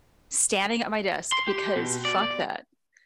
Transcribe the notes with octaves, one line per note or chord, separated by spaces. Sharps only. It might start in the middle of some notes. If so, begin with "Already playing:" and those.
C6
G4
B2
D5